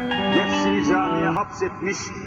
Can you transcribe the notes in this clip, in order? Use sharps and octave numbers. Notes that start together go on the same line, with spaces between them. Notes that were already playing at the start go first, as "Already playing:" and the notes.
Already playing: B3
G#5 A#5
G3
G#5 A#5
D4
A5 B5
A3
E3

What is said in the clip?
nefsini camiye hapsetmiş,